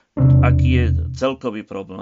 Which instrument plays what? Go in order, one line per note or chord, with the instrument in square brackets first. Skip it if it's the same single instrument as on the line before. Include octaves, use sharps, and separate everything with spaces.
[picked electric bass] E1 C3 C4 D4